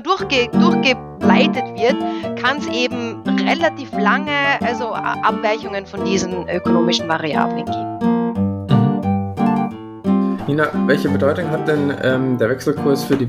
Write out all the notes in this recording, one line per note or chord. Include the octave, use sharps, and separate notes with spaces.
D2 G4
A4
D3 G3 A#3 E4 A#4
G5
D2
D3 G3 A#3 E4
A#2 G5
F5
A3 E4
F5
A#2 E5
E5
A3 E4
E5
A2 E5
G3 C4
A2 G5
G3 C4 F5
D3
E5
A3 D4 F5
G5
A5
D3 G5
F5
G5
A3 D4 A4
E2 G4
E3 A#3 E4 A#4
E2 A#4
D5
E3 A#3 E4
A2 D5
F3 A#3 F5
A2 F5
F3 A#3
G2
D3 G3 A#3 D4
G2 G5
D3 G3 A#3 D4 G5
A5
G5
A2
G3 C4 F4
A2
G3 C4 F4
G2 A4
G4
D3 A3 E4 F4
G4
G2
D3 A3 E4
E2
D3 F3 A#3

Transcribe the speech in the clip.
durchge, durchgeleitet wird, kann es eben relativ lange also Abweichungen von diesen ökonomischen Variablen geben. Mhm. Nina, welche Bedeutung hat denn ähm, der Wechselkurs für die